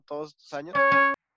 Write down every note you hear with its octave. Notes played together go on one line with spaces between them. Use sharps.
C#4 C#5
C#4